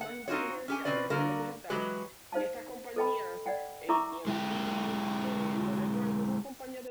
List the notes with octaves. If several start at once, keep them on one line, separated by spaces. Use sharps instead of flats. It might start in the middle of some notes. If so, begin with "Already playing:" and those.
F#5
C4 D#4 F4 F#4 C#5
C#4 G4 G#5
B2 E3 C4 C#4 B4 D5
G2 D3 A#3 F#4 A#4
E3 F#3 G#3 F#4 G4 B4
D#4 C5 F5 A5
A4 B4 D#5 G5 A5 B5
D5 D#5 F#5 G5
E4 A#4 E5 A#5 C#6 D6
G#3 E4 G4